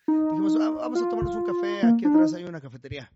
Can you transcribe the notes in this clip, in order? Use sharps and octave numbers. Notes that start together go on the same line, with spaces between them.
D#4
F4
A#3
D4
D#4